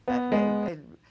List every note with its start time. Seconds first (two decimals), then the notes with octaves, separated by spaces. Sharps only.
0.08 B3
0.32 G#3